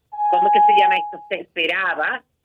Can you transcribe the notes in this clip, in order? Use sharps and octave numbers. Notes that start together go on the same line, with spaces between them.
G#5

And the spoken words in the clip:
¿cómo es que se llama esto? Se esperaba